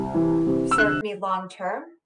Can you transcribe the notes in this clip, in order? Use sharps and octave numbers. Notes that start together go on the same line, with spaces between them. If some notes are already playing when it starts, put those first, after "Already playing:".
Already playing: C2
E3
C3
E6
D3 F#6